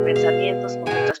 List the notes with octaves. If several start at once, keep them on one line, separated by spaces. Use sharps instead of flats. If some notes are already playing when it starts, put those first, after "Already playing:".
Already playing: B2 G#3
F5
B2 G#3 G#5